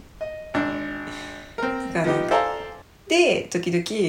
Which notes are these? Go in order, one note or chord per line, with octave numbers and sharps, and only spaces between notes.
D#5
G#1 D4
C4 A#4
F3 B3 D#4 G4
A4 C5 D5 F5 G#5 A#5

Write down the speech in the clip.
う。だからなんかで時々